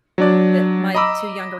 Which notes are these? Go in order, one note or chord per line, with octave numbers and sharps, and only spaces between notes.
F#3 D4 D5
D#5 A#5 B5 D6 E6